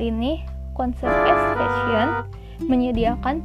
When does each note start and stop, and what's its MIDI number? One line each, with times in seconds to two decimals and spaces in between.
1.05 1.53 62
1.05 1.53 64
1.05 1.53 65
1.05 1.53 68
1.05 1.53 74
1.55 2.19 58
1.55 2.19 59
1.55 2.19 70
1.55 2.19 71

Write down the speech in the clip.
ini, konsep fast fashion, menyediakan